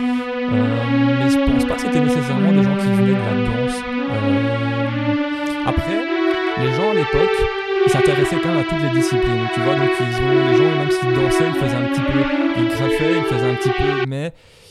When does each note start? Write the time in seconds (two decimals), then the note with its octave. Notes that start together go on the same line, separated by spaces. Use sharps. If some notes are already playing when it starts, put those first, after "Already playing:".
Already playing: B3
0.61 C#4
1.45 B3
2.28 G3
2.70 G3
3.11 B3
3.53 B3
3.95 C#4
4.79 D4
5.62 E4
6.04 F#4
6.46 A4
6.88 G4
7.29 G4
7.71 F#4
8.13 E4
8.96 F#4
9.38 E4
9.80 F#4
10.22 E4
10.63 F#4
11.05 E4
11.48 C#4
11.90 D4
12.31 E4
12.72 A4
13.14 G4
13.56 F#4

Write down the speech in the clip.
Euh, mais je pense pas que c'était nécessairement des gens qui venaient de la danse. Euh, après, les gens à l'époque, ils s'intéressaient quand même à toutes les disciplines, tu vois. Donc ils ont les gens, même s'ils dansaient, ils faisaient un petit peu, ils graffaient, ils faisaient un petit peu, mais